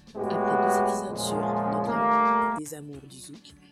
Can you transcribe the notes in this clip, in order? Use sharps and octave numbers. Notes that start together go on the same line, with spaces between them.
A2 G#3 B3 F#4 G4
E2 A#2 C#3 F3 G#3
G3 A3 A#3